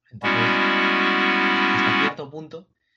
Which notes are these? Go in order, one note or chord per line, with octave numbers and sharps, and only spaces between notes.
G3 G#3 B3 C#4 E4 F#4